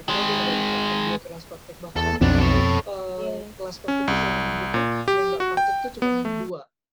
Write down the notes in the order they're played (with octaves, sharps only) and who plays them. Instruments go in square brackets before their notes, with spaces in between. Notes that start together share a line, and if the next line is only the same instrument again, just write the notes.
[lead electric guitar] D#3 G#3
[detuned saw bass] E2 [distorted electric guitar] A4
[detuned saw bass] B1 [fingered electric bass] F2 B2 C4 [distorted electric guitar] B3 D4
[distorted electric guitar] A4 C#5
[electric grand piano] C#4
C2
A#2
G4
F#4
G5
B3
A3